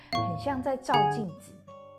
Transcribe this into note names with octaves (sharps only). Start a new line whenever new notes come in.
E2 A2 F5 C#6
D3 G#4 F#5 G#5